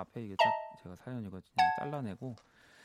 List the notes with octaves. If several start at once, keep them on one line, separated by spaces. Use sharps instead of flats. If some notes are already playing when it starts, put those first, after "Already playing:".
D#5 E5 A5 A#5
F#5 A5 G#6